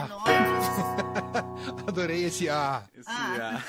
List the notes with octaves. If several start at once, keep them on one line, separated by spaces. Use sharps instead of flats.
F#2 B2 F#4 A#4